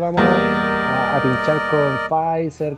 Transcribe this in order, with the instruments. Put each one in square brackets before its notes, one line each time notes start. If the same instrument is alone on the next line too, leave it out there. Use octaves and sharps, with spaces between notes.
[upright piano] E2 [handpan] G3 A#3 [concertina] A#4 D5 D#5